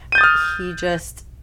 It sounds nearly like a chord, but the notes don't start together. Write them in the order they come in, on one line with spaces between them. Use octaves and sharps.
D#7 G6 A6 D#6 F6